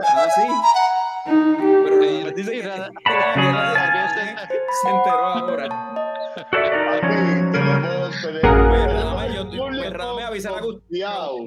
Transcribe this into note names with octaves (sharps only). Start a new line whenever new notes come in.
G#5
E5
G#5
B5
A#5
F#5
D#4
G4
C#5 D5 F#5 A5 B5
C#3 F#3 G#4
F5
G#5 A5
C5
B5
F#5
D#6
A#3
C#5
A5
D#5
F#4 A4 C5 D5 E5
D#4 A#4 D5
F3 F#3 C#4 C#5
C#3 G3 A#3 C#4 A#4
A1 F#2 A#3 G#4 A#4 F#5